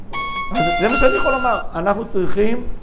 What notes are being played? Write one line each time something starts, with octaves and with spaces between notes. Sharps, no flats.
C#6
F5
F6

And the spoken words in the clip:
אז זה מה שאני יכול לומר, אנחנו צריכים,